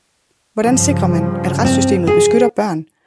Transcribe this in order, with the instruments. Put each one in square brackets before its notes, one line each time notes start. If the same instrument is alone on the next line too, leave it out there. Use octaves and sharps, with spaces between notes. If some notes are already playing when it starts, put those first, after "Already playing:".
[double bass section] G2 C#3 F3
[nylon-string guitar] C4
G#4